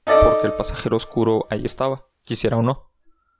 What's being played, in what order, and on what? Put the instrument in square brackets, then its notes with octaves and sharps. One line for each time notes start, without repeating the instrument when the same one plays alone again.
[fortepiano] D#4 A4 D5 D#5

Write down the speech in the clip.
porque el pasajero oscuro ahí estaba, quisiera o no.